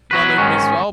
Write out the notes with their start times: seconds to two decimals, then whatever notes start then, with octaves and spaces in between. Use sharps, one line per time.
0.11 F#3 F#4 B4
0.38 G#2 D#3 C#4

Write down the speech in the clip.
Boa noite, pessoal.